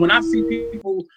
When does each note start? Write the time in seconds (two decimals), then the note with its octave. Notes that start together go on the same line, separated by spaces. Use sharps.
0.11 E4
0.35 A#4